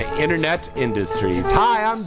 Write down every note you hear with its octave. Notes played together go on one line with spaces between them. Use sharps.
A4
A4
A4
G4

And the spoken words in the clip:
internet industries. Hi, I'm